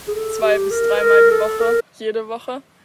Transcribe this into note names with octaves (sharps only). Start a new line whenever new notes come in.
G#4
A4
G4
A#4
B4
A#4
A4
A#4